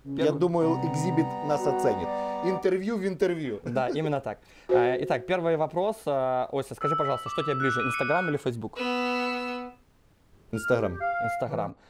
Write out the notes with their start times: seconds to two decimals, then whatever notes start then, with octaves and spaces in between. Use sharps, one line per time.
0.04 C#3
0.60 C3 G3 B3 A#5
1.58 F#4
2.03 D5
4.69 F#4 C5
6.81 E6
7.05 B6
7.26 D6
7.60 F#6
7.80 D#7
7.94 C#7
8.76 B3 E6
10.54 F6
10.76 G4
10.99 F5
11.46 E3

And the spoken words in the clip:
э, Я думаю, экзибит нас оценит. Интервью в интервью. Да, именно так. Э, Итак, первый вопрос. э, Ося, скажи, пожалуйста, что тебе ближе, Инстаграм или Фейсбук? Инстаграм. Инстаграм.